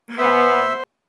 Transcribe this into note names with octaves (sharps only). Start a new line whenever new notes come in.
B3 C5 E5